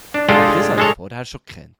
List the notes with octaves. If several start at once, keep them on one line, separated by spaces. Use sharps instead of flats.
D4
G#3 D4 F4 G4 A4
G#3 A4 C#5